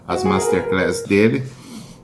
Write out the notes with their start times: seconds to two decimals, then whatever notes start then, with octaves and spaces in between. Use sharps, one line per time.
0.10 F#4
0.26 G#4
0.37 A#4
0.49 B4
0.59 A#4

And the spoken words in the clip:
as masterclass dele.